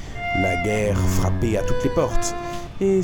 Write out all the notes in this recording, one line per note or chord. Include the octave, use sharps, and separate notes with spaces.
F5
F#2
B4
F4